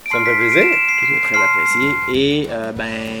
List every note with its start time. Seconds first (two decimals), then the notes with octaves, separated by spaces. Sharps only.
0.06 D7
0.10 A5 C6 F6 C7
0.26 B6
0.41 C7
0.52 D7
0.62 E7
0.73 E7
0.89 C7
1.03 C7
1.34 A5 C6 F6 C7
1.66 C7